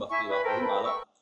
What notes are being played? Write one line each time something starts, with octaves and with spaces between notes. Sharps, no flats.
E4 E5 G#5 C#6
B4
A4 A#4 C5 G5
B4
C#6 E6